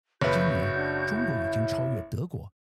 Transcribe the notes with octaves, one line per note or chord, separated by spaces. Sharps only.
F#1 F#4 B4 C#5 E5 G6
D4
E4